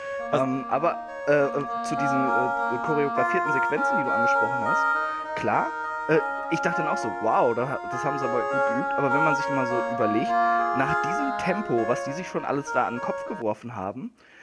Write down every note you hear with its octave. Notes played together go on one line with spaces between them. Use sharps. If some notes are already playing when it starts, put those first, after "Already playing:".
Already playing: C#5
A#3
A#3
D#4
C#5
A#3
A#3
C#4
A#4
A#3
A#3
F4
A#4
C#4
C#4
A#4
D#5
D#4
D#4
A#4
D#5
C#4
C#4
F4
A#4
F5
F4
G#4
C#5
C#4
C#4
A#4
C#5
A#3
A#3
F4
G#4
F5
G#3
F4
C#5
D#4
D#4
A#4
C#5
D#4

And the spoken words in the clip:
ähm, aber äh, äh, zu diesen äh, choreografierten Sequenzen, die du angesprochen hast, klar, äh, ich dachte dann auch so, wow, da, das haben sie aber gut geübt. Aber wenn man sich mal so überlegt, nach diesem Tempo, was die sich schon alles da an den Kopf geworfen haben,